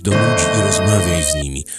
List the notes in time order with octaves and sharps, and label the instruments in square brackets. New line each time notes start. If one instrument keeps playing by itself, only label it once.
[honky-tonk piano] G1 D#3 [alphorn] A3 [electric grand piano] C5 [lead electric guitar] D#5